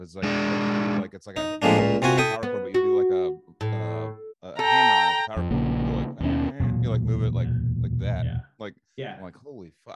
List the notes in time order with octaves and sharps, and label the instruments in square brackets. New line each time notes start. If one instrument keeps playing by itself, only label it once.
[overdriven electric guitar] G#3 D4
[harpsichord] D#4
A2 F3 G#3 A#3 D4
C#2 A#2
C3 F4 F#4 G#5
E4 A4 G5 D#6
[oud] B3
F#4
A2
[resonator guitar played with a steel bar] A4 [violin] G5 A#5
[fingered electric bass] F2
A#1 C#3 A#3
D#2 B2 C#4
[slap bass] E1 D2 A#2 F#3